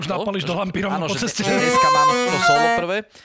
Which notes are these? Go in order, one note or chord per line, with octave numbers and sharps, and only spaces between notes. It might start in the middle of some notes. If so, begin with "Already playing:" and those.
G3
B3
C5
C5
B3
F#3
F5
A#3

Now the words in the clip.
Už napališ do lampírom áno, po ceste. Že, že dneska mám to solo prvé.